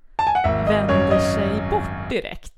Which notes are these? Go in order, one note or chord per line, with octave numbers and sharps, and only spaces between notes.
A5
G#5
F#5
G#1 E5
D#5
F#2 C#5
D#5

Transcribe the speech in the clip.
vänder sig bort direkt.